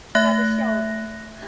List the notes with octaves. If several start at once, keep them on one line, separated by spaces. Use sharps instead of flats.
A3 E5 F#6 A#6